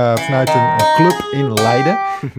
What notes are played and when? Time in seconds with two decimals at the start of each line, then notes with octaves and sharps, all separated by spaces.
0.17 E3
0.47 D#3
0.79 D#4
1.10 G#4
1.57 G4